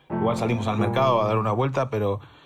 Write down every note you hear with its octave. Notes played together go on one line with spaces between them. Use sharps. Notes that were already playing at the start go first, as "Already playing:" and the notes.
F2 C3 F3 A3
A#2 G3 A#3